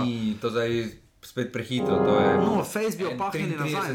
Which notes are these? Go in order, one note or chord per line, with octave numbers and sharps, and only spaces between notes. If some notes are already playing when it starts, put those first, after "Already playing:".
F#2 C3 D#3 G3 F4 G#4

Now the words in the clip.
ni to zdaj spet prehitro. to je No, face bi opahnili 33 nazaj.